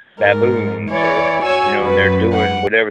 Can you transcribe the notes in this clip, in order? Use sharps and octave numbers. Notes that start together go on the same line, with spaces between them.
G#2 A#4
E3 C#5 D5
F#4 C#5 G#5 E6
F#2 B4
F#5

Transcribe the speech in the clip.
baboons or you know and they're doing whatever